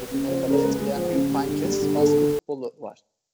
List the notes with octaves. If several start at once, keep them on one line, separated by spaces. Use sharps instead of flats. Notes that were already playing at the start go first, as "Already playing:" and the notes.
Already playing: B4
C#3
F3 C5
C#3
A#4
G#3 B4
G#3
F3
C#3
G3
D3
G3
D3
D3 A4
D3